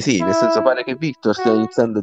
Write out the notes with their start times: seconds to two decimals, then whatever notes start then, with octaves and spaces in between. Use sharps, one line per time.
0.20 E4
1.38 F#4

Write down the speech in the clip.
sì, nel senso pare che Victor stia iniziando